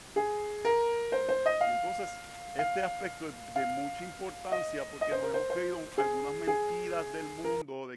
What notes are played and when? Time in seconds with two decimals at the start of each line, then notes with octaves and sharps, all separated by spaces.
0.16 G#4
0.65 A#4
1.12 C5
1.29 C5
1.46 D#5
1.61 F5
2.59 F5
3.56 F5
4.52 D#5
5.01 D#5
5.12 C5
5.22 A#4
5.34 C5
5.50 C5
5.98 G#4
6.47 G#4
7.44 A#4